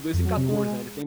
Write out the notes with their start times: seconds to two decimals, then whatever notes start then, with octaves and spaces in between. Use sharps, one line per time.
0.13 F2
0.25 F#3
0.37 C3
0.48 G#3